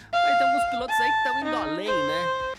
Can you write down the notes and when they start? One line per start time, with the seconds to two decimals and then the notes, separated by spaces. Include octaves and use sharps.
0.13 F5
0.89 A5
1.44 D#4
1.86 C5